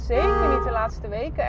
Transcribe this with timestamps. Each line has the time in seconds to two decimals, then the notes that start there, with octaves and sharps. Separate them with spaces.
0.14 G4
0.18 G#4
0.22 A#3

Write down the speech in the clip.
Zeker niet de laatste weken.